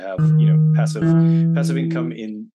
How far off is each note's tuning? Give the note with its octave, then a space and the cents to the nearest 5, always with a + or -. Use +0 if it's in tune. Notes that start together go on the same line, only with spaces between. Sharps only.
D#3 +0 D#6 +0
E3 +0 E4 +0